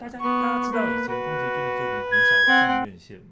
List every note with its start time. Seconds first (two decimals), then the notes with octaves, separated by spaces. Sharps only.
0.20 B3 C#6
0.73 A#3 B4
1.09 F#4 B4
2.14 G#6
2.46 C4 F#5